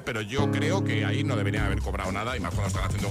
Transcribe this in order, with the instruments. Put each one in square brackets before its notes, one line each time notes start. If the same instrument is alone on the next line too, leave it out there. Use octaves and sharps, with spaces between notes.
[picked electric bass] G#2 C#3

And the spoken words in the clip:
Pero yo creo que ahí no deberían haber cobrado nada y más cuando están haciendo